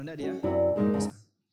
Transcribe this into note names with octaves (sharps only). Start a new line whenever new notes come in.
C#4 F#4
F#2 C3 E4 F#4 D5
F#2 G#3 A#3 C#4 D#4
E2 G#2 C#3 G#3 C#4 D#5